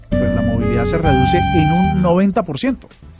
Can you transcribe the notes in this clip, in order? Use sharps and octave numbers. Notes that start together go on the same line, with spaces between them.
E1 F#2 B3 D5
G#4
G1 C#2 F#2 G5
D#2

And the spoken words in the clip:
pues la movilidad se reduce en un 90%.